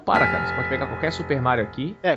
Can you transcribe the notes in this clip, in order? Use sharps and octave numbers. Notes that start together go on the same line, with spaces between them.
F1 G#5 A5 F6 B6